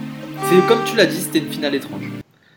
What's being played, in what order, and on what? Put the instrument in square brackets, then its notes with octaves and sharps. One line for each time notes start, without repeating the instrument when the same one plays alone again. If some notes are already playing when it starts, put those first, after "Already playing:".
Already playing: [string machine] D3 A3 C4 D#4
[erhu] G4
[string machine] A#2 G3 D4